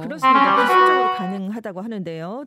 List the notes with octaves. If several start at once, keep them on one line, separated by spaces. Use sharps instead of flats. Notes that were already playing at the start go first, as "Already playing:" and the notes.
C4
C#4
G3
B4
F#4